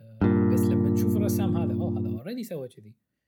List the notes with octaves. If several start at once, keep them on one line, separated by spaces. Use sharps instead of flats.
G2 A#2